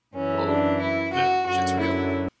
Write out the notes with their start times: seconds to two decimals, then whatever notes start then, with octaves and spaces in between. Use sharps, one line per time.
0.15 F#2 E3 C#4
0.48 D4
0.82 E4
1.14 F#4
1.47 F#2 D3 F#3 F#4
1.81 E4